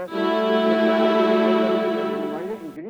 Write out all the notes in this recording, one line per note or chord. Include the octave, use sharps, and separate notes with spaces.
G3 A3 E4 F#4